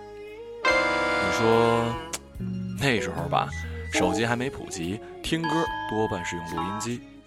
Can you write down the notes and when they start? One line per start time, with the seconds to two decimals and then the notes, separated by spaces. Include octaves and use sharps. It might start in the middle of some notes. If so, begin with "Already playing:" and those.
0.65 E3 B3 D#4 C5 D5 F5 C7
2.40 A#2 F#3
2.98 F#4 B4
3.16 C#3
3.50 E2 B6
3.94 D#4 A4 D#5 E5 G5 G#5
5.44 A5 B5 G#6 G7
6.57 G#5 B5 C#6 E6